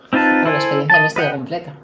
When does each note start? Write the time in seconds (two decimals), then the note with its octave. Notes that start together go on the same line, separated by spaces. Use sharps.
0.13 C4 D#4 F4 B4 A5
0.45 E4 A4 C5 G#5
0.90 D#5 A5
1.16 B4 D#5 F#5 G5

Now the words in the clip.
o la experiencia mística completa.